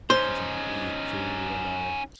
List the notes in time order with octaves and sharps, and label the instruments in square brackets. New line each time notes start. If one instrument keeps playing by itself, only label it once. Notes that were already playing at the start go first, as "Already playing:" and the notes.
[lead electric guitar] C#4 D#4 [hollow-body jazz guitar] C5